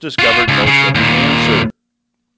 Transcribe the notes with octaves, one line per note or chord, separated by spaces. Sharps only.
F4 F#4
C#2
C#3
D#2 A#2